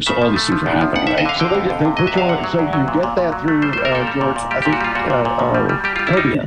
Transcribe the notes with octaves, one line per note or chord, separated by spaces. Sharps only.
C#3 E5
F3
A3
F3
E2
F3
F2 F#5
E5
F2
D#5
D3 F5
D3 G5
F2
F2
C3
F#3 D#5
E5
E2 F5
C3 F#5
F#3
E2
F#3
A#2
A#2
A#2
F#3
A3
G3 C5
C5
G3
A#4
A#2 A4
G3
A#2
A#2
G3 G4
G4
A#2
F#4
G3 F4
A#2 F#4
A#2
A#2
B2
G3
G3
G3 G4
F4
G3
E4
G3 D#4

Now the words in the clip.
So all these things were happening, right? So they they put you on. So you get that through uh, George. I think uh, uh, Tobia.